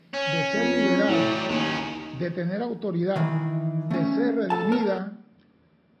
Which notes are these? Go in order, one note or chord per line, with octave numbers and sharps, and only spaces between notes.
C#4
F2
A2 F#3 G3
D#2 D#3 C#4
D#3 E3
A3 C#4
A4 A5
A#4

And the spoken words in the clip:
de ser liberada, de tener autoridad, de ser redimida,